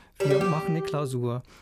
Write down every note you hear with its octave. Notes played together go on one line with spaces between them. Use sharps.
G3
G3
G4